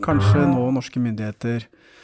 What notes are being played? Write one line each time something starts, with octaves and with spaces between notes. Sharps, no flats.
G2
G#2
F3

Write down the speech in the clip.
Kanskje nå norske myndigheter